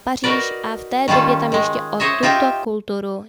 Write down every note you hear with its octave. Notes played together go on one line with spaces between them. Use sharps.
D#4 F#4 A#4 B4 D5
D#3 G3 C#4 F4 A4
D#3 G#3
C5 C#5 D#5 E5
D#4 F4 G4 E5 G5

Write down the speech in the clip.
Paříž a v té době tam ještě o tuto kulturu